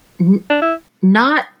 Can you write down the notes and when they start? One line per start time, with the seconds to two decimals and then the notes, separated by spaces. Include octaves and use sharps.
0.50 D4
0.62 E4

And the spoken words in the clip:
n- not